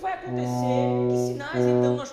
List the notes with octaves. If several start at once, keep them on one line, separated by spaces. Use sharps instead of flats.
B2
B2